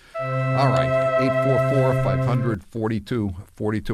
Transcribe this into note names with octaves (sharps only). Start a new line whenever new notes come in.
C3 C5 E5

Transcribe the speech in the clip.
All right, 844 500 4242.